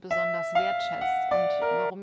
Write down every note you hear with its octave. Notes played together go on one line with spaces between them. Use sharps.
E5
F5
F#5
D5
A#4